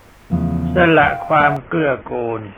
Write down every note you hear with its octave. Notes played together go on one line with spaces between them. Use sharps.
E2 C#3 F3 A3
F5 G5
E5 F#5